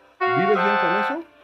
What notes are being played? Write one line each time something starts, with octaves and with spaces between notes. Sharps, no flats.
F#4 F5
C5 D#5 E5 F#5 G5 A5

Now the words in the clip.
¿Vives bien con eso?